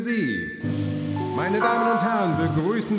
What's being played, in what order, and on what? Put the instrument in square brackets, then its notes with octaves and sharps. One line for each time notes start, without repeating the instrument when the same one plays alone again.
[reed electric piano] A6
G#2 D#3 B3 D4
F#4 A5
F5 B5 C#6 D6 F6 F#6
G2 D3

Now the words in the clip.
Sie. Meine Damen und Herren, begrüßen